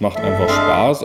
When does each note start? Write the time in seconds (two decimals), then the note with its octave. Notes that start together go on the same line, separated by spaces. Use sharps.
0.15 G1 E3 A3 A4 E5
0.47 G#3 C4 D4 D#5 F5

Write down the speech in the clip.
macht einfach Spaß,